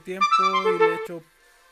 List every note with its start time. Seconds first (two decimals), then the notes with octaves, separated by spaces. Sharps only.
0.21 D6
0.31 E6
0.42 D6
0.53 C6
0.64 A4
0.80 A4